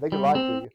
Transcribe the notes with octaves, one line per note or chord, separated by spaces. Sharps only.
G3
C4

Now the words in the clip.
They can lie to you.